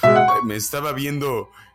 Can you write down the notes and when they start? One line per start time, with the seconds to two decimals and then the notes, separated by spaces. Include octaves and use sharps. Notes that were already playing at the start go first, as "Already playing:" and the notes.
0.03 B2 G#3 E5
0.16 F#5
0.28 C#6